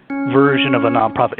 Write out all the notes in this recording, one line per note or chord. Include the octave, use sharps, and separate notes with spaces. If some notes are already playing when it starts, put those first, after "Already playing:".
C#4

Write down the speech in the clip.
version of a nonprofit.